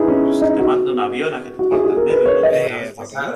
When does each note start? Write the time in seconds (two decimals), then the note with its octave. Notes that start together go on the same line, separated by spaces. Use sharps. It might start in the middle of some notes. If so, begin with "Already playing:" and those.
Already playing: D#4 E4 G#4 B4
0.08 C#4
0.42 D#4
0.59 F#4
1.59 F#4
1.72 G#4
1.85 G#4
1.97 A#4
2.10 B4
2.26 C#5
2.43 D#5